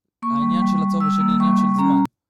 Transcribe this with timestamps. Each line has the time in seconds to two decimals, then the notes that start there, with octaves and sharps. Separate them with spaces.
0.22 A#3 C#6
0.42 G3
0.62 G3
0.81 G3
1.00 G3 E6
1.20 A#3
1.40 G3 C#6
1.60 G3
1.79 C#4 A#5